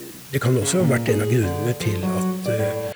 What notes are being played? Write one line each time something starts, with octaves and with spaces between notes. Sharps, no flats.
C#3
A#2
G#4
D3
F3
F#3
D5
A2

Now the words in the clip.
det kan også ha vært en av grunnene til at uh,